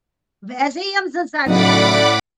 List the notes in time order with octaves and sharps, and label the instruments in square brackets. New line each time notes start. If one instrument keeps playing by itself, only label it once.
[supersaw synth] A2 D5 [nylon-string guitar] C#3 F#3 D#4 [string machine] F#5 B5 D6